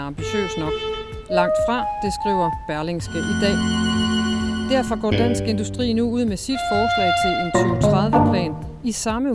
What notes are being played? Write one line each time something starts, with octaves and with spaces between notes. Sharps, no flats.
A4
A4
D#5
G#5
A5
F2 A3 F#4 C6 F#6
G2
F5
A#2 F#3 F4 A#6
G1 G#3
G2 D#3 A#3 D4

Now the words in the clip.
ambitiøs nok. Langt fra, det skriver Berlingske i dag. Derfor går Dansk Industri nu ud med sit forslag til en 2030-plan i samme